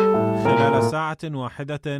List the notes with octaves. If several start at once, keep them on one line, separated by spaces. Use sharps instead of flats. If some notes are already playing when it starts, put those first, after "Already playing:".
Already playing: G3 A4
A2
A#2 A#4
A#2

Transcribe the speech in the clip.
خلال ساعة واحدة